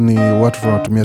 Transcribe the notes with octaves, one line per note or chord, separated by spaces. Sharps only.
C4 D#5
D3 D#5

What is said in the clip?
ni watu wanatumia